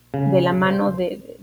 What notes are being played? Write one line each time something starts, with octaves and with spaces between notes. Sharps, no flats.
C#3
C5